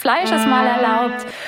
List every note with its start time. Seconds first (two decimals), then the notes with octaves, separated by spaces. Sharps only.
0.21 A3
0.71 B3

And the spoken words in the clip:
Fleisch ist mal erlaubt.